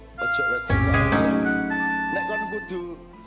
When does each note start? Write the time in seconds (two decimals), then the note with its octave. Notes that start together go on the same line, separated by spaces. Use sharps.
0.19 F5
0.70 A#1 F2 A2 C#4 G4
0.94 C3 G#3 G#4
1.12 F#3 A3 C#4 D#4
1.45 F#5
1.71 A5